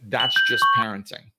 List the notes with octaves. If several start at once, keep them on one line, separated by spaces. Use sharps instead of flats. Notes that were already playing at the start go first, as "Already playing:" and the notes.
F#7
G6
C#6